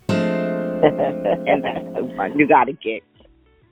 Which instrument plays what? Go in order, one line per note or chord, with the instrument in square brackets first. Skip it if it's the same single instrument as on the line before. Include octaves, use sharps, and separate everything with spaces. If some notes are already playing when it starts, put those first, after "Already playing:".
[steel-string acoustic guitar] F3 G#3 A3 C4 D4 C5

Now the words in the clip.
and that's the one you got to get.